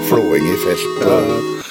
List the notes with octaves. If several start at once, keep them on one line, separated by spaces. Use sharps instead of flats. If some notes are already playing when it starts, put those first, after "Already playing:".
Already playing: E3 G#3 B3 D#4
F#4
G#4
F#4
G#4
F#4
D#3 G#3 C#4 G#4
F#4
G#4
F#4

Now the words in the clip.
flåing i felt. Og, Ja,